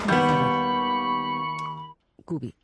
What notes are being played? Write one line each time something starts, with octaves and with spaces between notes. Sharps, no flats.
D#2 G3 B3 B5 C#6 G6